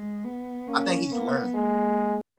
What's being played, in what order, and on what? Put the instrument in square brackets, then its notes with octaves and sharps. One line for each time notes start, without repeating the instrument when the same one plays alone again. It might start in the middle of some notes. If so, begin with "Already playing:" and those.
Already playing: [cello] G#3
B3
[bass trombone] A#3 [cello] C#4
[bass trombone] A#3 [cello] B3
[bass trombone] G#3 [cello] A#3